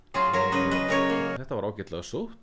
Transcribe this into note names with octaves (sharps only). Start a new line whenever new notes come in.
F#3 F4 G#4
F#3 A#4 C#5
C#3 B4 D#5
F#3 B4 D#5
C#3 A#4 C#5
A#3